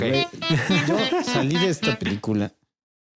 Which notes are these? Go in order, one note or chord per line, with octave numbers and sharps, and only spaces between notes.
F4
E4
D4
C4
B3
B3
A3